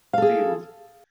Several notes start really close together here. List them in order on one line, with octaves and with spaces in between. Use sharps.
F5 A4 G#4